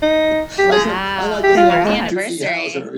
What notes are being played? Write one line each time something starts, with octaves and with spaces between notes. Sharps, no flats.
D#4
G4
G#4
G4
F4
F4
G#3